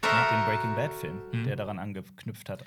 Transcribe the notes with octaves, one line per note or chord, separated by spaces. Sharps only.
F#4 A4 A#4 C5 D#5 E5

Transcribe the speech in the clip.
Ja. Mhm. Den Breaking Bad-Film, der daran angeknüpft hat.